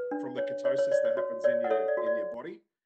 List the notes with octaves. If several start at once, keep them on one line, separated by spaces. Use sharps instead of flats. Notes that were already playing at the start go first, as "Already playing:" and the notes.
Already playing: B4
D4
C#5
C#5
C#5
C#5 D5
C#5
F#4 C#5
C#5 D5
F#5
A4 C#5 E5
D5
F#4
D5